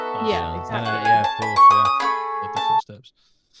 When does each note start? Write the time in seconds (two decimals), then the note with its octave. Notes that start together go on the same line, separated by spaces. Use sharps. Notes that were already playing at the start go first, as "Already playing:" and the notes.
Already playing: B3 D#4 F#4 A4 E5
0.85 C#4 G#4 F#5
1.05 G#5
1.24 A5
1.42 B5
1.56 C#6
1.71 D#6
1.85 D#6
2.00 A3 D#4 G#4 B5
2.57 A5